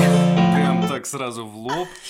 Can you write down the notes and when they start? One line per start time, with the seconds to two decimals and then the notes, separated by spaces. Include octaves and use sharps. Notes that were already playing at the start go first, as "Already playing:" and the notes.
Already playing: F2 D3 F3
0.14 A4
0.37 A2 F3
0.82 A4